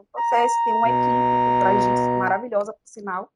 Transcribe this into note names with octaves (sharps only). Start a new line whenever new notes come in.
A#5
B2